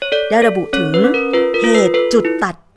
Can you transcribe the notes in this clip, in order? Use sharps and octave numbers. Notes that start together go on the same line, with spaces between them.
C#5
A4 D5
A4
C#4 C#5
B4
C#4
A#4
F4 B4
A#4
F4
B4
A4 B4
E4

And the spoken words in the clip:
ได้ระบุถึงเหตุจุดตัด